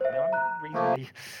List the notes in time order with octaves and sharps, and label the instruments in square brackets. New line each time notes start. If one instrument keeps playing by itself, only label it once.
[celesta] C5 E5
A#5 F#6
[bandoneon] F3 A3 A#3